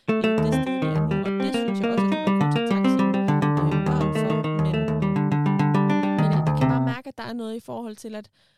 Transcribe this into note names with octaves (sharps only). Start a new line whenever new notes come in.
A3
A3
D#2
C4
C4
D#3
D#2
G3
G3
C4
A#3
G3
A#3
G3
D#4
G3
D3
A#3
G3
C4
G3
G3
D3
D3
D#2
G3
D#2
D#3
A3
D#3
D#3
D#2
A3
D#2
G3
D3
D3
G3
D3
G3
D4
G3
D#3
D2
D2
C3